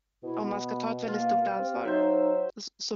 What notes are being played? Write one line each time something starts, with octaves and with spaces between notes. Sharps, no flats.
B2 E4
B3
A#3 F4
C4 G4
F#3 D#4 C5 E5